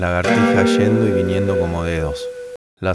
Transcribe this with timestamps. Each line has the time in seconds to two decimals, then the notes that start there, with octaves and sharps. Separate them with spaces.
0.24 G3 A#3 B4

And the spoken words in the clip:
lagartijas yendo y viniendo como dedos, la